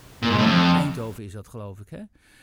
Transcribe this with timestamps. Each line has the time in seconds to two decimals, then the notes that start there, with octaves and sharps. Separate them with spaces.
0.22 A#2
0.30 G#2
0.38 A2
0.46 F2